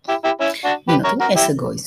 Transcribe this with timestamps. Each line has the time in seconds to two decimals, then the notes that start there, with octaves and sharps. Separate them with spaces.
0.09 E4 G4
0.24 E4 G4
0.40 C#4 E4
0.65 D4 F#4
0.89 G4 B4
1.04 A#4 C#5
1.21 F#4 A#4
1.36 E4 G4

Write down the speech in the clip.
Nie no, to nie jest egoizm.